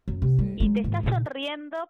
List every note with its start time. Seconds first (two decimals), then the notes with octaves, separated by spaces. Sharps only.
0.08 F#2
0.22 C3
0.39 G3
0.60 F#3 G#3
0.84 G#2 D#3
1.03 A#2 C#3